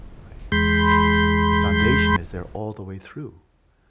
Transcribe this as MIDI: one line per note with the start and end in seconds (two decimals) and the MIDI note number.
0.52 2.16 40
0.52 2.16 56
0.52 2.16 83
0.52 2.16 84
0.52 2.16 91